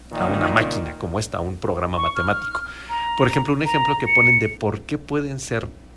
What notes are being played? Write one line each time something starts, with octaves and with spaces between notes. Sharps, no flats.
A#2 D#3
C#6
F6
A#5
A#5
C#7